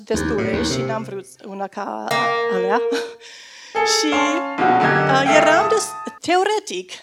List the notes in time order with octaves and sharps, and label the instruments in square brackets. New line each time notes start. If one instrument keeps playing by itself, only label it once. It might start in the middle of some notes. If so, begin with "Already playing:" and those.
[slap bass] D#2
A2
D#2
C3
[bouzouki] A#3
[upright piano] G#4 A4
C#4 F5 A5 C6
A#1 B2 G#3 F#4 F#5
F#2 D3 A#3 G4 D#5 G#6
C#2 A4 E5 F5 G5
A5 D#6